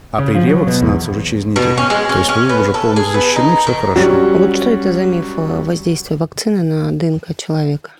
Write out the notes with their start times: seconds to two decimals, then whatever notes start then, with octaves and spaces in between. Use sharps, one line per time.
0.19 C#3
0.35 F3
0.47 F#3
0.67 B2
0.82 E2
1.56 B2
1.78 C#4
1.90 G#3
2.09 C#4
2.29 C#4
2.49 B3
2.74 A4
2.96 G#4
3.14 B3
3.36 D#4
3.67 D#3
3.96 F#3 G3 C#4 F#4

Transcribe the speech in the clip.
а при ревакцинации уже через неделю. То есть вы уже полностью защищены, все хорошо. А вот что это за миф э, воздействия вакцины на ДНК человека?